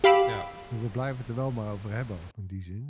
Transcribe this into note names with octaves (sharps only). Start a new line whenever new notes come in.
G4 F5 B5 D6 E6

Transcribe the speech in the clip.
ja. Dus we blijven het er wel maar over hebben, ook in die zin.